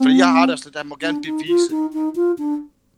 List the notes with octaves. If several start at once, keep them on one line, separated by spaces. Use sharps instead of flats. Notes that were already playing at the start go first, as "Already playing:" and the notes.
Already playing: C4
D4
D#4
F4
D#4
D#4
F4
D4